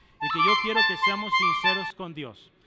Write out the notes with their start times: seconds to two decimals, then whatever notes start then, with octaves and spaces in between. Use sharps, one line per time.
0.21 A5
0.30 E6
0.38 D6
0.48 C6
0.75 A5
1.02 C6
1.32 C6
1.43 D6
1.64 A5